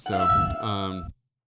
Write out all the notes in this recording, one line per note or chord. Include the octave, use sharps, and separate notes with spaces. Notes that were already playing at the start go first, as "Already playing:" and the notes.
F#5
F5
E5